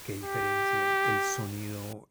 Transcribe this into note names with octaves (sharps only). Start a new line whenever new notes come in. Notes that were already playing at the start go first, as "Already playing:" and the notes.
G4